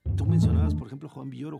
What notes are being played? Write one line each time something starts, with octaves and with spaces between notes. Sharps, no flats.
D2 G2
G#2 E3
E2 D#3 G#3 A3
D4